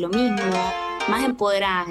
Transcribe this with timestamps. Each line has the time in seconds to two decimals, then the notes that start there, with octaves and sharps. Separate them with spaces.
0.13 B3
0.37 A#3 C#5
0.52 F4 A4
1.00 G4 A#4 D#5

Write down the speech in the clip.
lo mismo, más empoderadas